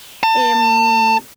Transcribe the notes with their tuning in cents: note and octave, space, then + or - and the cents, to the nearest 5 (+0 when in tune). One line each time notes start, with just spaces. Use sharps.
A5 +30